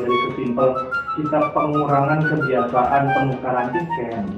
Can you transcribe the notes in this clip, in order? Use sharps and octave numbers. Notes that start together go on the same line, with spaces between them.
C#6
D#6
E6
F6
E6
E6
D6
D6
D#6
E6
F6
F#6
F6
D#6
D6
G#5
G5
G#5
A5
A#5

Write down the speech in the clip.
dari sesimpel kita pengurangan kebiasaan penukaran tiket.